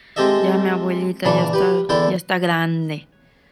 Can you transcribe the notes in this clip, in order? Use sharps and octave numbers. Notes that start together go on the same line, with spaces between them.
G#3 C4 G4 A4 D#5 E5
A#2 C#3 E3 D4 A5
G4 B4
E2 D3 D4 E4 A4 G5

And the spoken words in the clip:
ya mi abuelita ya está, ya está grande.